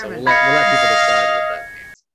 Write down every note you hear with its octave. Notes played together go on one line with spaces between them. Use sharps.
D#5 F5 B5 G#6 A#6 C#7